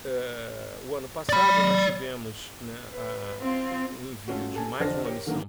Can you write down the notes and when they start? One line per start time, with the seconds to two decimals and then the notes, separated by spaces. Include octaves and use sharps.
1.29 D5 B5
2.91 B4
3.41 C4 F4
4.28 A3 C#4 F4 F#4
4.54 G4 A4 G#5
4.80 F2 D3 D4 C5 F6 A#6
5.04 G4 A#4 C#5
5.26 D3 D#3 F#3 A#3 A#4